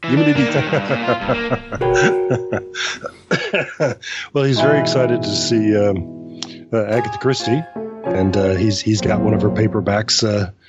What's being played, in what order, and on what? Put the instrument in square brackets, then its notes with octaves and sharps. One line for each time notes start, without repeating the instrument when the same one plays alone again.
[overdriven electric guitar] E3
D4
A#3
D#3
G2
A#2
F4
G2
A#3
[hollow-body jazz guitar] F#4 G#4 A#4 B4 C#5 G5
[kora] G#2 B2 E3 B4
[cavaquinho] E4 G4 G#4
F4 C5 G#5
[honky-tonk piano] A3
F3 C#4 G#5
C#4 C#5
[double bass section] A#1 E2 F#3 A#3 C4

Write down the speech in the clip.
Give me the details. well, he's very excited to see um, uh, Agatha Christie, and uh, he's he's got one of her paperbacks uh,